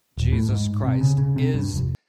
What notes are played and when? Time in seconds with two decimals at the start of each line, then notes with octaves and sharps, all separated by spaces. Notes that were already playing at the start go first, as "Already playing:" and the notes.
0.18 D#1
0.32 A2
0.49 G#2
0.83 C3
1.01 C#3
1.18 C#3
1.36 C3
1.54 G2
1.74 F1